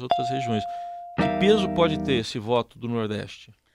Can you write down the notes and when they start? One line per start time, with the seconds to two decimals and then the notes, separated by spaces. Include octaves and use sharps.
0.11 F5
1.18 E2 G3 D#4 A#4 E5 F5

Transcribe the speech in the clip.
outras regiões. Que peso pode ter esse voto do Nordeste?